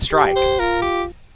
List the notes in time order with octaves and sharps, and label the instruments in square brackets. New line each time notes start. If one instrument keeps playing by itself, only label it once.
[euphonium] G4
[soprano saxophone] C5
[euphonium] F4 [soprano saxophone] A#4
[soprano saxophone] G4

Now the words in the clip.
strike.